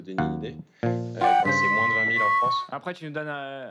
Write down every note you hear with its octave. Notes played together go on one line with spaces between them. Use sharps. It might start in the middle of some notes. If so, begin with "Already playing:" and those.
D#2 F5 F#5
A#2 F3
F4 D5 F#5 G5
G2 C#3 C5 C6 B6
C#6